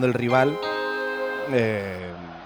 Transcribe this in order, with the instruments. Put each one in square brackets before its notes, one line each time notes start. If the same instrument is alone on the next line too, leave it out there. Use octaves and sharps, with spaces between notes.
[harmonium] G#3 C4 [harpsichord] G5 C6
[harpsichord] D#4 [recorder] C5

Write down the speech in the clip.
del rival, eh,